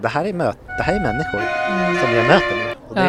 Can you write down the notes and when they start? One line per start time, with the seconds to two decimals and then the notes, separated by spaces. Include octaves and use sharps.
0.69 F#5
1.38 F4 D#5
1.94 D5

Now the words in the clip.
det här är, möt, det här är människor Mm. som jag möter nu och det Ja.